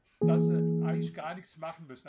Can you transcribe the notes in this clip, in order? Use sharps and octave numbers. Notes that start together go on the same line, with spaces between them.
E3 A#3 G#4